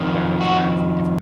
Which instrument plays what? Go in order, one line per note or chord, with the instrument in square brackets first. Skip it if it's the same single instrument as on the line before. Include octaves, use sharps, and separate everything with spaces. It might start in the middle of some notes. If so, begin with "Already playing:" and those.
Already playing: [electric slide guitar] F2 D#3
F#4